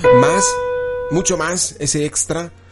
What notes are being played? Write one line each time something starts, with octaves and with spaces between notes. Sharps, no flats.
B4